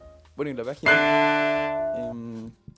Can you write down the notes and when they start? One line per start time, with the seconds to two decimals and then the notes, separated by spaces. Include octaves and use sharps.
0.86 D3 D4 E5 F#6 C7